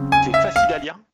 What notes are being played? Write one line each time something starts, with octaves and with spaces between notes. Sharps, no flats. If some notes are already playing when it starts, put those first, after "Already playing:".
Already playing: C#3 F#3 C4
G#5
E5
F5